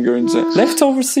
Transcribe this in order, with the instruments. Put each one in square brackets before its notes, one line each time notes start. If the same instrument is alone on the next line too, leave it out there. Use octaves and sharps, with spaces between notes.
[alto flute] E4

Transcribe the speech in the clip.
görünce. Leftovers'ı